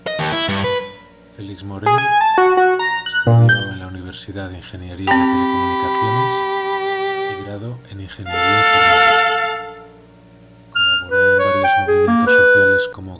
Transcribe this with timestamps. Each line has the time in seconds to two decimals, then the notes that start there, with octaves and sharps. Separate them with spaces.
0.07 D#5
0.19 D#2
0.32 E4
0.49 G2
0.64 B4
1.86 G#4
1.98 G#5
2.21 A5
2.38 F#4
2.57 F#4
2.79 A#5
3.06 F#6
3.27 A#2
3.49 G6
5.07 C4 G4 G5 B5
8.30 A4 F5
10.76 F6
11.11 B4
11.39 C#5
11.64 G5
11.88 G#4
12.08 A#3
12.27 B4